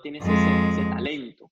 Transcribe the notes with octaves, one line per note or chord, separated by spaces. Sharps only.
F2 G#3